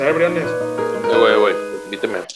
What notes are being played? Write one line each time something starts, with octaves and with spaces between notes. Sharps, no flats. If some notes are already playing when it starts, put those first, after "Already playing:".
Already playing: C#5
A#2
D#4
A#2 B4
D#4
G#4 A#4
G#3
A#4
D#4 B4
G#4
G#4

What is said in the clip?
A ver, Briones. Ahí voy, ahí voy, permíteme.